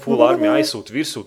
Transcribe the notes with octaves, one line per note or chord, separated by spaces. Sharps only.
A#3
D#4
F4
D#4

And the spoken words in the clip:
full armiju aizsūti virsū,